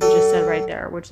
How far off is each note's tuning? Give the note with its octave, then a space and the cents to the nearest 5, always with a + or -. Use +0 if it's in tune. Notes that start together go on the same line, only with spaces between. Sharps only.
F#3 +40 A4 +20